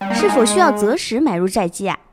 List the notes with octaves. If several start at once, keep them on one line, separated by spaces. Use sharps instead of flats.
G3
A#3
D#4
G#3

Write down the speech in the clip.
是否需要择时买入债基啊？